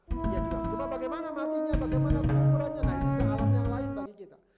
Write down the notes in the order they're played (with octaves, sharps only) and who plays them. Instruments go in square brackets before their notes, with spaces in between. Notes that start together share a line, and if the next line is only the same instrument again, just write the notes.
[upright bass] B3 [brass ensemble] E4
[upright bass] A3
A3
B3
C#4
[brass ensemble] D#4
[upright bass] D#3
C#3
D#3
B2
C#3
[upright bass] B2 [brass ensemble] C#4
[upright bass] C#3
A2
[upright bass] G#2 [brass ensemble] C#4
[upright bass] G#2